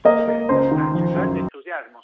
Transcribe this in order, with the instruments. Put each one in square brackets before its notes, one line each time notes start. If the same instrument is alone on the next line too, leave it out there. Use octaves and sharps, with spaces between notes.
[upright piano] A#3 D#5
A#3
C#2 C5
D#3
F3
F#2